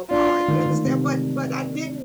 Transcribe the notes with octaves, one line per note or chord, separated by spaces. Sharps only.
D4 F4
D4
D#3
D#3
C3